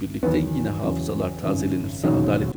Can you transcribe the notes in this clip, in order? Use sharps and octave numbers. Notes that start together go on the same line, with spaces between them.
E2 D#3 F#3 B3
E2 C#3 F#3
G#1 F#2 C#3
E1 D#2 C#3 F#3 D#4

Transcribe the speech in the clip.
birlikte yine hafızalar tazelenirse Adalet